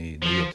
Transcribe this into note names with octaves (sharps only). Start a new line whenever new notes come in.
F3